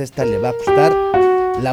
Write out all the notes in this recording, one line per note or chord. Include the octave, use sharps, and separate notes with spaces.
A#4
G4
F#4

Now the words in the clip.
esta le va a costar la